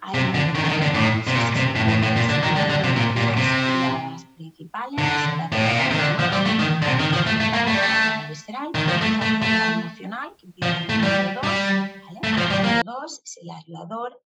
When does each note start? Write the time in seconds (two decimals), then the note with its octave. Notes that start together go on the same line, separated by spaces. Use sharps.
0.14 C3
0.35 D3
0.55 D#3
0.64 D3
0.69 D#3
0.82 D3
0.95 A2
1.27 C3
1.35 A#2
1.56 C3
1.76 A2
1.89 A2
2.03 A2
2.16 A#2
2.30 D3
2.43 D#3
2.56 D3
2.70 D3
2.84 C3
2.96 A#2
3.17 A#2
3.37 C3
4.98 D3
5.52 A2
5.65 A#2
5.79 C3
5.91 D#3
5.99 D3
6.19 F3
6.32 G3
6.46 A3
6.60 D#3
6.82 D3
6.87 C3
7.00 D#3
7.13 F3
7.27 A3
7.40 A3
7.54 A#3
7.67 A3
7.74 G3
7.82 A3
8.75 D#3
8.88 F3
9.02 A3
9.22 A3
9.42 A3
10.62 F3
10.89 A3
11.03 G3
11.44 G3
12.24 A3
12.38 F3
12.51 G3
12.64 A#3